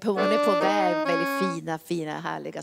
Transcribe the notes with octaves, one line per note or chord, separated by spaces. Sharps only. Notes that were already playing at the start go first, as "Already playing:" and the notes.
A3 B3 D4
A#3 C4 D#4
C#4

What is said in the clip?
hon är på väg, väldigt fina, fina, härliga